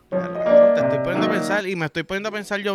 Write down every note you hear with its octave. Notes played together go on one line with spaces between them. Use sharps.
F3 C#5
D#5
A#3 D4 D5
C3 E5
D#3 F#3 A#3 D#4 E5